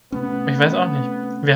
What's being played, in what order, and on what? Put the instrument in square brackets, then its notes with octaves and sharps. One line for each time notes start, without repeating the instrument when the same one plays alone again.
[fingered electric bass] C3 A3 C#4 [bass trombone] B3